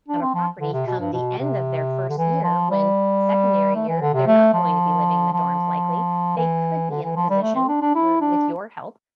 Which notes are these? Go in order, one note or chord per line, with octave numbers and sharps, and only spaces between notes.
D4
C4
F3
D3
C3
B2
G2
B2
C3
D3
E3
F3
G3
A3
E3
D3
C3
A3
F3
F3
E3
D3
E3
F3
G3
A3
C4
D4
D4
E4
D4